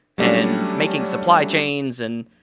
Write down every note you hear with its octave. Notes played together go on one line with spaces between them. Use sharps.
F#3 G3 A3 C#4 D4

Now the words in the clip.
and making supply chains and